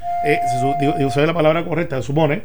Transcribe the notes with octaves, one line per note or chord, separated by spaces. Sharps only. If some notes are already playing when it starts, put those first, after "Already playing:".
F5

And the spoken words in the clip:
eh, digo, la palabra correcta, se supone.